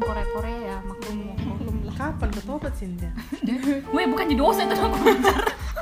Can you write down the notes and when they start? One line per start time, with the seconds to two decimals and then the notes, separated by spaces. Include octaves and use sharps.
0.01 A#4
1.37 E2 G2 C#3 A#3
3.87 A4
4.41 A3 G4